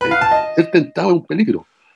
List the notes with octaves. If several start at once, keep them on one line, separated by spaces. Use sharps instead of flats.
B4
F5
A5
D#5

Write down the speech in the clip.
ser, tentado es un peligro.